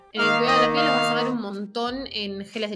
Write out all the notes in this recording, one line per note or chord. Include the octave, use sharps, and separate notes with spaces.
D#3 A#3 D#4 F5
D#5
F5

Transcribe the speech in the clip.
En el cuidado de la piel los vas a ver un montón en geles de